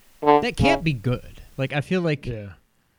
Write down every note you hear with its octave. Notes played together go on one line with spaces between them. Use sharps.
D3
C#3